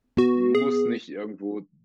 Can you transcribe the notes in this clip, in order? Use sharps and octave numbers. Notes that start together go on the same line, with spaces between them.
B3 F#4
G#4